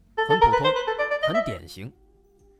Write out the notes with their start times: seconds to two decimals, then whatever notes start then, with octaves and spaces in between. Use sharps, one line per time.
0.18 A4
0.30 A4
0.42 A#4
0.53 B4
0.64 C5
0.76 B4
0.88 A4
0.99 D5
1.11 D5
1.23 D#5
1.34 E5